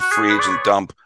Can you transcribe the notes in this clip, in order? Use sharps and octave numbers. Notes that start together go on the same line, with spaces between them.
F#4
G#4
B4
D5
C#5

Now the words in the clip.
free agent dump